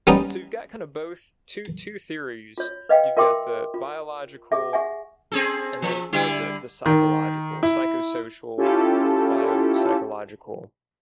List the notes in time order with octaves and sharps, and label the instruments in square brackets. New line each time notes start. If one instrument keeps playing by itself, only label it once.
[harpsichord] G3 B3 C#4 D#4
[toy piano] F4 C#5
B4 D#5 F5 G5
F4 A#4 E5 G5 C6 D6
F4
G4 G#4 E5
G4 E5 F#5 G#5
[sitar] C4 G#4 A4
F3
D3 G3 E4
[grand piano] D#3
E4
[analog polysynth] C#4 E4 F4 G4 A4